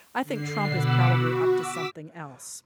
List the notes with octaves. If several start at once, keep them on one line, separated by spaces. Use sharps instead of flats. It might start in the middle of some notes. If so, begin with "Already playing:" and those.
D3 C7
B2 F#5 B5 D6 E6
F#4
D6 E6 B6